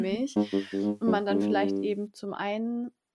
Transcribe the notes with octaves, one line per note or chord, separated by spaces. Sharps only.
G#2
G2
G2
G#2
F#2
G2
G#2
G2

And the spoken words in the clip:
mich. Und man dann vielleicht eben zum einen